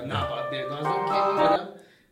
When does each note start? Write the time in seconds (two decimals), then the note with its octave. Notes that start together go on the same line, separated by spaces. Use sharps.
0.21 D5
0.84 G4 A#4 C5 F#5
1.10 G3 D#5 G#5 E6
1.37 G3 D#4 C#5 A#5